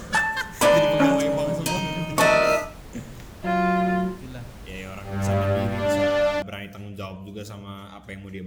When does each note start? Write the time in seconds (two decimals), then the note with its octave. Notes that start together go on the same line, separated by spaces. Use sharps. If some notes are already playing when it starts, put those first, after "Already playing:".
0.15 A5
0.61 G#3 D4 D#4 B4 D5 B5
1.00 C#4
1.66 D#4
2.18 D4 A#4 D#5 E5 A5 C#6
3.44 F#3 F4
5.02 G2
5.67 D4